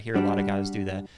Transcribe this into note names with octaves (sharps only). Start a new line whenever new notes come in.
G3 D4 F#4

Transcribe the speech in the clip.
hear a lot of guys do that.